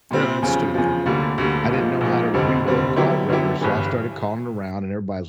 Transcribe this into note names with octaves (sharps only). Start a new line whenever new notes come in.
A#2 G3 C4
E2 C#3 F3
E2 C#3 F3
D2 D3 G3 A#3
D2 D3 G3 A#3
A#1 G#2 F3 A#3
A#1 G#2 F3 A#3
F1 D#2 D3 G3 C4
F1 D#2 D3 G3 C4
D3 F#3 B3 E4 G4
D3 F#3 B3 E4 G4
G1 G2 E3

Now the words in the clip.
Oh, that's stupid. I didn't know how to rebuild a carburetor, so I started calling around, and everybody's